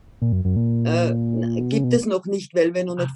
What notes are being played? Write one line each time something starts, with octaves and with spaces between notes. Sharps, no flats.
A#2
F#2
F#2
A#2
B2
C#3
B2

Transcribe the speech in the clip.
Äh, gibt es noch nicht, weil wir noch nicht ah.